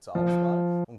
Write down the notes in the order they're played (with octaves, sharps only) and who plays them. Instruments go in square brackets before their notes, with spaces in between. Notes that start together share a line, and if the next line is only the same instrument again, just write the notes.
[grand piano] F3